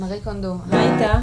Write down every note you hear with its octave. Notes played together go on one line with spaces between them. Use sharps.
D#3 F#3 B3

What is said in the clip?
מארי קונדו. מה איתה?